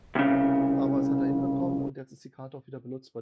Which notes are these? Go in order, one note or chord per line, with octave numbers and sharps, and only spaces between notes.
C2 C#3